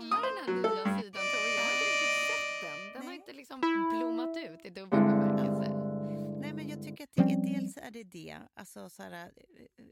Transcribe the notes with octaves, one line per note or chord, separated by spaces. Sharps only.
D#6
C5
F#3
A4
G2
D5 D#5
E4
G2 D3 G#3 C4 E4
F3 G3 C4 C#4